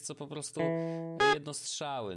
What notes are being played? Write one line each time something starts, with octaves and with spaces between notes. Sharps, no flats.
E3
G#4